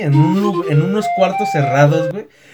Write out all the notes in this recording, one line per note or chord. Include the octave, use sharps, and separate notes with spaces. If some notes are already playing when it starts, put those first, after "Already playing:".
D#4
G4
F4
F4
G4
A#4
F5
G5
F5
A#4
C5